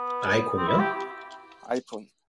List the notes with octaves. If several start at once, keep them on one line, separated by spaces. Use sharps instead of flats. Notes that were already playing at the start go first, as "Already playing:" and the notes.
Already playing: B3
C4
E4
G4